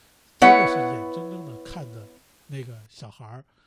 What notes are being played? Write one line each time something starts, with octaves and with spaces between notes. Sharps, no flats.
B3 E4 B4 C#5 F#5